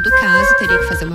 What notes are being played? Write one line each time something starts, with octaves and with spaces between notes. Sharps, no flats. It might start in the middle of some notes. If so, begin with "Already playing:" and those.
Already playing: G6
C5
C5
C#5
A#4